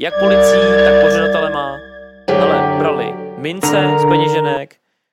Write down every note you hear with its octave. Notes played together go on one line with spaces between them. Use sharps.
C2 D5 G#6 A6
F#2 D3 F#3 G4 D5
D3 A#4 A#5